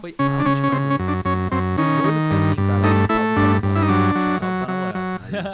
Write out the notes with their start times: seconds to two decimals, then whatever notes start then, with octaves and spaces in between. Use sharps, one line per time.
0.19 C#3 C#4
0.39 D4
0.45 C#3 C#4
0.64 C#4
0.72 C#3 C4
0.90 C#4
0.99 F#2
1.08 D4
1.25 F#2 C#4
1.52 F#2 C4
1.78 D#3 C#4
2.04 D#3
2.31 G2
2.58 G2
2.84 A3 D#4
3.09 A3 E4
3.36 G2 D4
3.63 G2
3.75 E4
3.82 D#4
3.89 F#3 D4
4.15 F#3
4.42 F#3
4.68 F#3
4.95 F#3